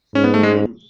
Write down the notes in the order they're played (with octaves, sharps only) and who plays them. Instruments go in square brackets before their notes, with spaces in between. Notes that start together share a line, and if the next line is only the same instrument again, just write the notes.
[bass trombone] G#2 [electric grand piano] C#4
[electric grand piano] B3
A3
G#3